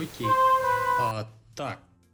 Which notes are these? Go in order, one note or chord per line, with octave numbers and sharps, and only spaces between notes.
C5
B4